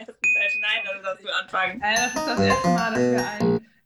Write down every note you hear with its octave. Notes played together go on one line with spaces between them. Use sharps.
D#7
A5
D#4
G2
C5
F3
F#5
B2
A#5
A#1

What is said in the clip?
ersten Teil schneiden, also darfst du anfangen. Äh, das ist das erste Mal, dass wir einen